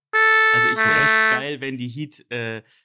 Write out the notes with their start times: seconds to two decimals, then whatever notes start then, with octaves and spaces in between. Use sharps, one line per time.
0.14 A4
0.78 A3